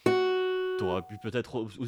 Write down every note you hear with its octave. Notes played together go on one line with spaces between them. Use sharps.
F#4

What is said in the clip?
tu auras pu peut-être au-